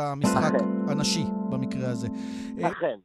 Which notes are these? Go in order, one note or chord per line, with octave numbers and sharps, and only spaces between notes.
G3 A3 C4 F4 B4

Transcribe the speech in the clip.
המשחק אכן. הנשי במקרה הזה. אה, אכן.